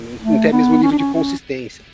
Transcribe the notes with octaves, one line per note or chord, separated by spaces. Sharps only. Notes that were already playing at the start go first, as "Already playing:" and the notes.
A3
B3
C#4
D4
C#4
C#4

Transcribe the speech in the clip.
Não, não tem o mesmo nível de consistência.